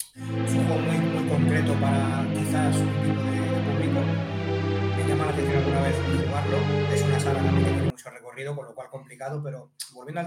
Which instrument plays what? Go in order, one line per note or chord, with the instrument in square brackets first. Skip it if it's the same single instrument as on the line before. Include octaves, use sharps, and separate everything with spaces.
[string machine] A2 E3 C4
C4
G#2 E3 B3
G#2 D#3 C4
G#2 E3
C#4
G2 E3 G4
F2 C#3 E3 G#4
A#4
G2 D3 G#4
F#2 C#3 E3 G4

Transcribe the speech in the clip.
es un juego muy, muy concreto para quizás un tipo de, público. Me llama la atención alguna vez jugarlo. Es una saga también que tiene mucho recorrido, con lo cual complicado, pero volviendo al